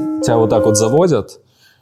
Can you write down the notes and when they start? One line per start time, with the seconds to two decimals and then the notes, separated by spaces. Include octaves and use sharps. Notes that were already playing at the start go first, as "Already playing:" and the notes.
Already playing: D#4
0.22 C5
0.56 C5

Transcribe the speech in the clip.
тебя вот так вот заводят,